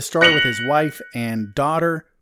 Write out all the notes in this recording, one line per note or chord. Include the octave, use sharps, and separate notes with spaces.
F#6 A#6 C#7 F7 F#7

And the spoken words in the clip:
store with his wife and daughter,